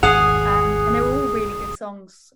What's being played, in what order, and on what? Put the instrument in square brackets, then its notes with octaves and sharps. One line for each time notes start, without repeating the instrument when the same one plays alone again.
[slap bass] G#1 E2 [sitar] G#4 [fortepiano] F#5 [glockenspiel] D#6 C7 F7